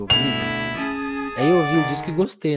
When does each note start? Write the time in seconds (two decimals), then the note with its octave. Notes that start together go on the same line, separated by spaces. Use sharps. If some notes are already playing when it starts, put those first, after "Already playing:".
0.10 D2 B2 D3 E4 F7
0.40 B3
0.77 C#4 G#4 A5 D#6
1.37 D5 F#5
1.71 D3 D#3 G#3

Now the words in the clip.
ouvido. E aí eu ouvi o disco e gostei,